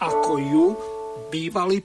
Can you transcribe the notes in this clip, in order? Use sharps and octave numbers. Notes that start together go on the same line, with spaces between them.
D4 A4 C#5 E5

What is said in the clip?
ako ju bývalý